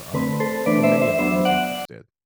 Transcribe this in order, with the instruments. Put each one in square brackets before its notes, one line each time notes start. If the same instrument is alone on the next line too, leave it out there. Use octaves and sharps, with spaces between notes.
[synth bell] D3 A3 C4 B4
A4 C5
E3 A3 D4 B4 D5
C5 E5
C5 E5
F#3 B3 D4 C5 E5
D5 F#5